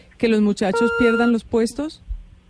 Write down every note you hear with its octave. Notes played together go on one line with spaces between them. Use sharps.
A#4 F6